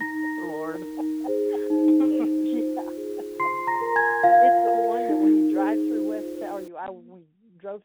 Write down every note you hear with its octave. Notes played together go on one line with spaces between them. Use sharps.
D#4 A#5 A#6
A#4
D#4
G#4 C5
D#4
C5
F4
G#4 C5
F4 C6 C7
A#5 A#6
A#4
G#5 G#6
F4 F5
A#4
D#4
G#4 C5
F4
C5